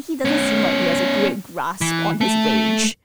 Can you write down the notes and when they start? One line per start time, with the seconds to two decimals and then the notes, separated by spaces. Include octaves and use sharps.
0.25 B3 C#4
1.81 E3
2.21 A3 A4